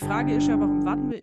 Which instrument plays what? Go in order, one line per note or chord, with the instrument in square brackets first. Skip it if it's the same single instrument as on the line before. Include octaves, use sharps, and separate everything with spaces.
[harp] G1